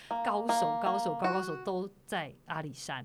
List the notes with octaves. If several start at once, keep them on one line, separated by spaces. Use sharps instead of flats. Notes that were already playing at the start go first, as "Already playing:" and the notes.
A#3
A#3
A#3
F#4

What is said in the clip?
高手、高手、高高手都在阿里山。